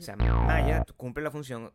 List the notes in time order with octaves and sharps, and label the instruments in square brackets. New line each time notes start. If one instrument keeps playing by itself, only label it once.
[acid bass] A#1